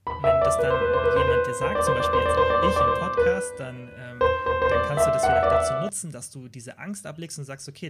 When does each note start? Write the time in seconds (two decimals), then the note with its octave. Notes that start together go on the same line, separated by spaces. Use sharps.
0.07 B5
0.24 E5
0.41 D5
0.59 B4
0.70 C5
0.81 B4
0.93 C5
1.04 B4
1.16 C5
1.27 B4
1.61 C5
1.75 D5
1.87 C5
2.00 D5
2.13 C5
2.26 D5
2.37 C5
2.50 D5
2.63 C5
2.76 D5
2.88 C5
3.17 B4
4.21 C5
4.46 C5
4.62 C5
4.71 D5
4.97 E5
5.23 F#5
5.32 E5
5.43 D5
5.51 E5